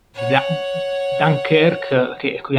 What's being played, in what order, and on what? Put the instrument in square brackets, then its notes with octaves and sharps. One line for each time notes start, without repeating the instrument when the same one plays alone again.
[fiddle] C#5 F#5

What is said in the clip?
di Da- Dunkirk, che qui